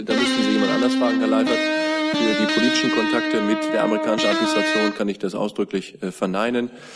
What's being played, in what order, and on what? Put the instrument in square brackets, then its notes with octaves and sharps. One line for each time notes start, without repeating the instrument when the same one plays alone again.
[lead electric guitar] C4
C#4
C4
D#4
D4
D#4
D#4
E4
D#4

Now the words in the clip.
Da müssten Sie jemand anders fragen, Herr Leifert. Für die politischen Kontakte mit der amerikanischen Administration kann ich das ausdrücklich äh, verneinen.